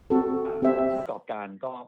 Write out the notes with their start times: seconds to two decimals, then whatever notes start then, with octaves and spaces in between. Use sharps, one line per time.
0.10 C4 F#4 A4
0.62 C4 G4 C5 E5